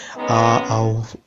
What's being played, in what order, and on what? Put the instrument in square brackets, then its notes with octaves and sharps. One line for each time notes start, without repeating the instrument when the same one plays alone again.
[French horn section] D#3 G#3 B3 D#4 [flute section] C#4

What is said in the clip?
a, ao,